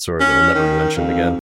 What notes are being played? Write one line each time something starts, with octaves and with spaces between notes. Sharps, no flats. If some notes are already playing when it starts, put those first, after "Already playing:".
C#4
D#3
F2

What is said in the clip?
Sword that will never be mentioned again.